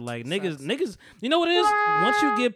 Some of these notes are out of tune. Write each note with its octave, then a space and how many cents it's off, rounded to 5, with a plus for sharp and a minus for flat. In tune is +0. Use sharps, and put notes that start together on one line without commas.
G#4 +10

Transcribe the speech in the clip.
like niggas, niggas, you know what it is? Once you give